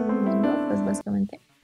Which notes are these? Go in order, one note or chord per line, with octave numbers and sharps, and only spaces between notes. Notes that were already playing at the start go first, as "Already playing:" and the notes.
Already playing: A3 B3
C4
E4
D4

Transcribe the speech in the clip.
un mundo, pues básicamente.